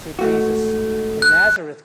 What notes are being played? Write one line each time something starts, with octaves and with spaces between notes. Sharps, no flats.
G#2 A3 F#4
F#6